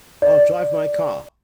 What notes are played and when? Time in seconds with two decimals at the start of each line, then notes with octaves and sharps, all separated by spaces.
0.22 D5